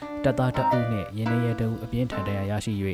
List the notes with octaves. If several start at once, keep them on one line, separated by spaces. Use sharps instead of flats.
D4
G#2 C4 A#5
G4 B4 D5 D#5 F5
A#3 E4 B4
G#3 C4 A4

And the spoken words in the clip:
တပ်သားတအုပ်နှင့်ရင်းနှီးရဲတအုပ်အပြင်းထန်တရားရရှိ၍